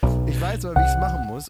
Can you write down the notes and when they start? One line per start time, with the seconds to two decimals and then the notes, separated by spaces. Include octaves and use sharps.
0.03 B1
0.76 C2 F#5